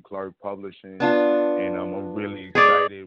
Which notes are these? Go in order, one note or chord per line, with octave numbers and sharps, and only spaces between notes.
B3 D4 F4
G#3 G#4 C#5 D5